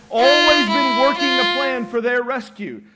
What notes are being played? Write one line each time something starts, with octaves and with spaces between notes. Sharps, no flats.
F4
E4
F4